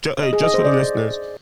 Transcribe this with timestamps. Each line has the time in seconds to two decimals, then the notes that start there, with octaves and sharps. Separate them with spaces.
0.22 D#5
0.33 G#4
0.43 D#5
0.54 C5
0.64 D5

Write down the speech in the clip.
Ju- hey, just for the listeners,